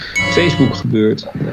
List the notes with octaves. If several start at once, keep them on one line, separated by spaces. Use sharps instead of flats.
G2 F3 C#5 B5 C#7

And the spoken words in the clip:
Facebook gebeurd.